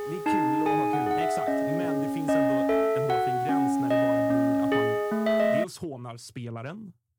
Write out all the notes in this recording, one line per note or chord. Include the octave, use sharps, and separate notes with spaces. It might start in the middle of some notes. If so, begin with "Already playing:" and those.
Already playing: G#4
D#4 A5
G#4 G#5
F#5
G#4 F#5
E5
C#4 D#5
C#4
C#4 D#5
A4 E5
F#4 F#5
C#4
C#4 D#5
C#4
G#4
A3
E5
D#5